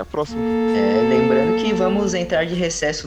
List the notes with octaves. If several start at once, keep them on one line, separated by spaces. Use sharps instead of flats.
A#3 A4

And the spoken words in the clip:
a próxima. É, lembrando que vamos entrar de recesso